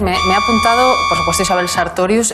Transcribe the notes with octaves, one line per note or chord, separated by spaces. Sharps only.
C#6 D6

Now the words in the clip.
Me, ha apuntado, por supuesto, Isabel Sartorius.